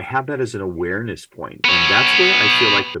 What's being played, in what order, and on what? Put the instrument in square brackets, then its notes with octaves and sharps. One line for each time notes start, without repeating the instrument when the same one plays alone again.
[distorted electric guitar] B3 C#5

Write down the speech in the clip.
have that as an awareness point? And that's where I feel like the